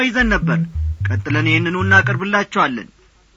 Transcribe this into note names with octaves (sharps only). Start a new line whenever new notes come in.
G1
E3
D#2
G2
A#2
G2
B2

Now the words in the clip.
ይዘን ነበር ቀጥለን ይህንኑ እናቀርብላችኋለን።